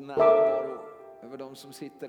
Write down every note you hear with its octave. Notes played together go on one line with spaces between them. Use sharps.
A4 A#4 E5 D6